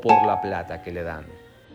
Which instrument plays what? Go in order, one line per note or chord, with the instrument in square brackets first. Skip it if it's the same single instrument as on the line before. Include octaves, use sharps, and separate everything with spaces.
[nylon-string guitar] F#5 G#5 [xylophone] A5